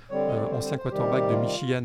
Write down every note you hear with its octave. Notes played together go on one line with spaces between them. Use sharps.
D3 G3 C4 C#5
D#5
D5
C#5
C5
C5
C5
C3 D#3 G3 G4
F4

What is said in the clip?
Euh, ancien quarterback de Michigan